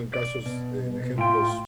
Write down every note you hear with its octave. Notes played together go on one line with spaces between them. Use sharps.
D5
B2
A2 F4 G5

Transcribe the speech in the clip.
en casos, en ejemplos